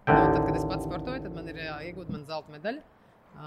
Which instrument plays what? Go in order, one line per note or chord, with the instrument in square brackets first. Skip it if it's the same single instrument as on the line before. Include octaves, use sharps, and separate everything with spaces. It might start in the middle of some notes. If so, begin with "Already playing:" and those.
[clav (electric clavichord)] A1 D#2 D3 G5